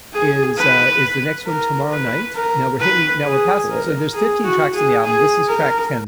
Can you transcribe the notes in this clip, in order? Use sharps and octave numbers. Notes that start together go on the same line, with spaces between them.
G#4
B4
A#4
B4
A#4
B4
G#4
A#4
G#4
F#4
G#4
G#4
A#4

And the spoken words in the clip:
is uh, is the next one tomorrow night. Now we're hitting now we're past Absolutely. so there's 15 tracks on the album. This is track 10.